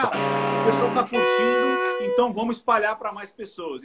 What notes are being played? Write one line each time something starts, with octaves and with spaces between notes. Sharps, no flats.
A#2 C#3 G3
F#4 B4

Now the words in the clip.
cara, o pessoal está curtindo, então vamos espalhar para mais pessoas.